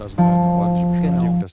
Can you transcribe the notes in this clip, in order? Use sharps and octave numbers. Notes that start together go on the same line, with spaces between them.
F3